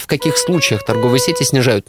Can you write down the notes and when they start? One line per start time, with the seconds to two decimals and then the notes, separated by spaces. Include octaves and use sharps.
0.21 B4
0.54 C#5
0.88 B4